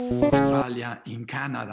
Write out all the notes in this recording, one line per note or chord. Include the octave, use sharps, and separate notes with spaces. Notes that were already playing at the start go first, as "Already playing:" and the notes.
Already playing: B3
B2
D4
A1 C#3 C#4